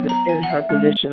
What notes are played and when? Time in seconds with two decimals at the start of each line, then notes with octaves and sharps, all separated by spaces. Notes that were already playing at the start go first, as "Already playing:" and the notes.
Already playing: F#3 B3
0.09 A#5
0.29 G#5
0.43 F#5
0.50 E5
0.69 E3 G#3 C#4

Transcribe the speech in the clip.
it's in her position,